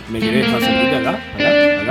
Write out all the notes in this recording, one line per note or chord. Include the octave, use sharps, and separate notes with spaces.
A3
A#3
C4
D4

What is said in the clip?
¿Me querés más cerquita acá? ¿Acá? ¿Acá?